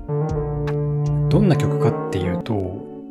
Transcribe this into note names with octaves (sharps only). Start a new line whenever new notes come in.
D3
D#3
D3
D3
D3
D#3
F3